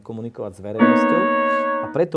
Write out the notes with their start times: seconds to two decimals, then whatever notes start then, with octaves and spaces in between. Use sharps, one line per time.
0.79 A#3 B3 D#4 C#5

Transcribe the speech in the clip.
komunikovať s verejnosťou a preto